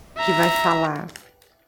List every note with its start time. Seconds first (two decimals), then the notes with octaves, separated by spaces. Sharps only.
0.17 E5 A#5